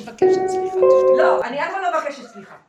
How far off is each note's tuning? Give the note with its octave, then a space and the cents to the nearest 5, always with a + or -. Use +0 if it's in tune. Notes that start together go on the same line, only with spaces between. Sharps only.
F#4 +25
C5 +5